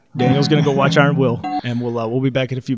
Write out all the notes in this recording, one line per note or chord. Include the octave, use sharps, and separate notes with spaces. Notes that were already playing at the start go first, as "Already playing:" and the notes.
E3 G#3 C#4 F#5
E3 G#3 C#4
D4 F#5